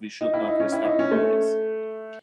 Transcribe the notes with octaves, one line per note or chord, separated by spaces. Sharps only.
D#4
E4
D#4
C#4
E4
D#4
C#4
A3